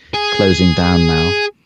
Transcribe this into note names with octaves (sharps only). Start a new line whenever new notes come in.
G#4